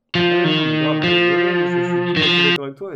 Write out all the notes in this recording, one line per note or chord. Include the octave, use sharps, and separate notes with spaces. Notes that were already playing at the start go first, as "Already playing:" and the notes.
F3
D#3
F3
D#3
F3